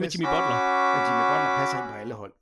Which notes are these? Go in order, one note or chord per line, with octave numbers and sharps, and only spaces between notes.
C#4 F#4 B5 D6 E6